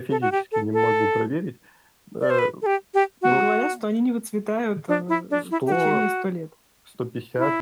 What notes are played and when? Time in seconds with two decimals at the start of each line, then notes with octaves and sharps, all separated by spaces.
0.10 A4
0.21 F#4
0.32 G4
0.52 A4
0.73 A4
2.21 D5
2.30 C5
2.39 B4
2.62 A4
2.66 G4
2.94 G4
3.22 F#4
4.88 D4
5.09 E4
5.30 D4
5.51 E4
5.67 G4
5.72 F#4
7.38 E4